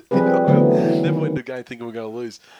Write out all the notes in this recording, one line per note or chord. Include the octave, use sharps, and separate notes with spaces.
F3 G3 C4 G#4 B4
D3 E3 F#3 A3 B3
E3
D#3